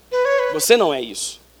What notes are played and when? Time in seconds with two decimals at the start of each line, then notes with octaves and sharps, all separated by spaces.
0.12 B4
0.25 C#5
0.39 B4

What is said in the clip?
Você não é isso.